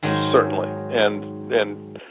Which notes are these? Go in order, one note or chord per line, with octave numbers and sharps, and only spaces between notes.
G#2 D#3 F#3 G#3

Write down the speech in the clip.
certainly, and and